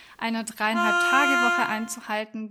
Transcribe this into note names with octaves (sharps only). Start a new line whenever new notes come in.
F4 C6